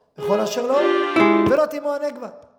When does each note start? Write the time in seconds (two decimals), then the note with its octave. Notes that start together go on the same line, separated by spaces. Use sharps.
0.20 G#4
0.74 D4 F4 G4
1.16 G#3 E4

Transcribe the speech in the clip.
וכל אשר לו, ולוט עמו הנגבה.